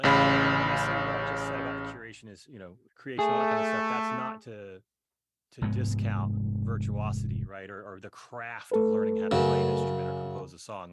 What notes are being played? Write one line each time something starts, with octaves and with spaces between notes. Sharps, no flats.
A1 C#3 F5 B5
A3 G#4
F1 G#2 G#3 B3
A3 A4 B4
F#2 C#3